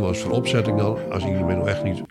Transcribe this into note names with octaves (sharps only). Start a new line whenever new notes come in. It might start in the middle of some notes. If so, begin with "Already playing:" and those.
Already playing: C5
A2
F3 C4 G4 A#4
C3 C5
E3 A3 D4 F4
E3
G3 A#3
C3 D5 E5
G3 A#3 E4
D3
G3 A#3 E4